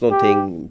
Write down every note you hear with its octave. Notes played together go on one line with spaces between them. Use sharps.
G4